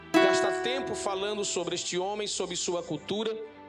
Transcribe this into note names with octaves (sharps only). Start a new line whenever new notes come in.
E4 F#4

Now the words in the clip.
gastar tempo falando sobre este homem, sobre sua cultura.